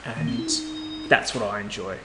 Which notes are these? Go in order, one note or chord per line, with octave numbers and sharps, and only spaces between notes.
D#3
C4
E4
D#4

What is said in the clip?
And that's what I enjoy.